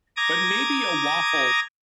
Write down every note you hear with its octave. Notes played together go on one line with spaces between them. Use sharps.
A#5 D6 D#6 G#6 A#6